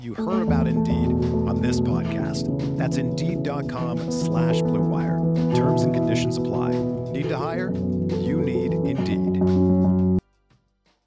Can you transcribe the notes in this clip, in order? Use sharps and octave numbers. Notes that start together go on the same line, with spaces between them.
A3
A3
E2
E2
A3
E2
B2
B2
A3
B2
B2
A3
E3
E4
C#3
B3
C#3
C#3
E3
B3
C#3
E4
C#3
E4
B3
E3
E3
B3
E3
E3
A4
B3
E3
E3
E3
E3
B3
B2
E4
B2
E4
B2
B2
B3
B2
B3
B2
B2
E3
A4
A4
B3
F#2
B3
E3
A4
B3
A4
A4
E3
C#4
F#2
F#2
F#2
F#2
C#4
F#3
F#2